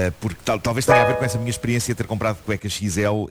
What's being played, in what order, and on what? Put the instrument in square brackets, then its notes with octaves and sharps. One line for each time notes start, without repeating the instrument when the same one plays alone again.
[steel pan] B4 D5 D#5 G#5